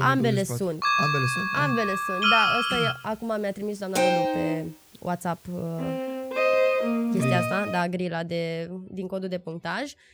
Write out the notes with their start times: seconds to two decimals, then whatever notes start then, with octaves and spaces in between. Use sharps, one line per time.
0.82 C#6 D6 G#6
2.22 D6 E6 F6 D#7 G7
3.95 D#4 C5 G5
5.80 C4
6.32 C5 D#5
6.83 A#3
7.21 D#5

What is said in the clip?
Ambele sunt. Ambele sunt? Ah. Ambele sunt, da. Ăsta e, acum mi-a trimis doamna Lulu pe WhatsApp uh, chestia Grila. asta, da, grila de, din codul de punctaj.